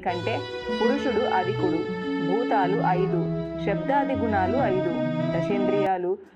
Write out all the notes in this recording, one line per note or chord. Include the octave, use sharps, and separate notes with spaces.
A2 B4
F#4
F#4
F#4
A3 B4
A3
D#2 A4
A3
F#4
B2
D#4 A4
F#4
F#3
C#4
C#4
C#4
C#4
E3
E3 F#4
G#4
E3 E4
C#2
C#2
E3
F#3 D#4
C#4
C#4
F#2
F#3 E4
B3
C#3 D#4
C#3
B3
E3
C#3 E4
C#3
B3 D#4
G#3